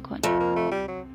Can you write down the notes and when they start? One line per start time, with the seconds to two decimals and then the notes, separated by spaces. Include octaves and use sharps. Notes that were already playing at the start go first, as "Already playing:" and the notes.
0.23 F2 A3
0.40 A#3
0.56 A3
0.71 G3
0.88 F#3